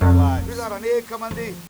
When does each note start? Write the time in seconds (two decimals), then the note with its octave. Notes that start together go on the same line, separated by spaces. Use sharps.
0.01 F2
0.38 A#3
1.31 F3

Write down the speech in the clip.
their lives. ప్రియులారా, అనేక మంది